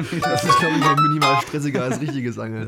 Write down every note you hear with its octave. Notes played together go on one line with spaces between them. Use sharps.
D5 F#5
G4 B4 C#6
G#5 A5
D#4 G4 A#4 C#5
E6
G#4 F5 C6 D#6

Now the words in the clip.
Das ist, glaube ich, noch minimal stressiger als richtiges Angeln.